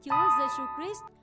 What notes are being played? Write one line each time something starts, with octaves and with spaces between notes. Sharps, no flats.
A5 B5 D#6